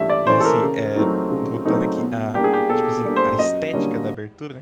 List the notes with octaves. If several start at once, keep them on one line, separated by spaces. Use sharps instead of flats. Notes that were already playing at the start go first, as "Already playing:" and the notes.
Already playing: G2 E3 A3 C#4 E5
D5
E3 A3 C#4 C5
A4
A#4
C#3
F#3 A3 C4 D#4
C#3
F#3 A3 C4 D#4
B2
G3 A#3 D4 G4
G#4
G4
B2 A4
G3 A#3 D4
C5
F#2 D#5
D3 G3 A#3 C#4